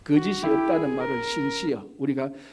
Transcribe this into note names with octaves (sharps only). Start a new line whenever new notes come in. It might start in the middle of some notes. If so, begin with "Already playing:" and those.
F#4
E4 G4
G#4
A#4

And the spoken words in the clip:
거짓이 없다는 말을 sincere 우리가